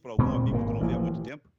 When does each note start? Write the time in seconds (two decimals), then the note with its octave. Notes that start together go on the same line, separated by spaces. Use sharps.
0.18 A#2 G#3 C4
0.51 G#1 A#2 A#3
0.80 A1 E3 F3